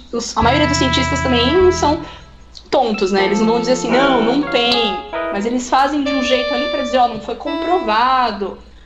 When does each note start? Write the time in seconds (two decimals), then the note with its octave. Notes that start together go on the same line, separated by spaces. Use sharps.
0.41 E2 C3 F3 E4
1.60 E1 G#3
2.94 E6
3.18 F3 A#3 A4
3.89 E3 G3 C4 A#4 F#5
4.43 C#5 F5
4.74 G#4
5.13 E4 A#4 B4 D#5
6.06 D5
7.47 E4